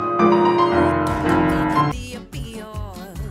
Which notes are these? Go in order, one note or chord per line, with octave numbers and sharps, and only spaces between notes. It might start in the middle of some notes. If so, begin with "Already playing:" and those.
Already playing: G#1 G#2 F3 A#3 D#6
G#1 G#2 F3 A#3 D6
A#5
A#5
C6
F1 F2 D#3
F1 F2 D#3
D3 C6